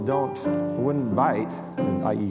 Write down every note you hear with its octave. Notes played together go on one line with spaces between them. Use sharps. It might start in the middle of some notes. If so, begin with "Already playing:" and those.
Already playing: G2 G3
G4
G2 D3 F3 D4
C2 C3 F3
G2 D3 F3 C4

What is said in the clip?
don't wouldn't bite, i.e.,